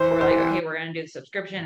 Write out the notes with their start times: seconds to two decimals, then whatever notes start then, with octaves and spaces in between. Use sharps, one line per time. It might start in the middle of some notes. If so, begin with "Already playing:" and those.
Already playing: E3 C5
0.11 E3
0.21 C5
0.31 E3